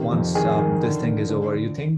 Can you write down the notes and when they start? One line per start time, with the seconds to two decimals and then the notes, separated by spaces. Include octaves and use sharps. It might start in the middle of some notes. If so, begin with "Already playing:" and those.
Already playing: C3 D#3
0.12 F2
0.35 D#3 G#4
0.59 D#3
0.83 D3
1.06 D3
1.29 D3
1.54 D3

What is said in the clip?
once uh, this thing is over. You think